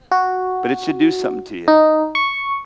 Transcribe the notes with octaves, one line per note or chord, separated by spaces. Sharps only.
F#4
D#4
C#6